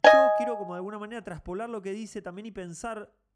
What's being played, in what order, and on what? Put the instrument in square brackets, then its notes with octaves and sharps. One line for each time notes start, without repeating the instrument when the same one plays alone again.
[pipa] D#5 G#5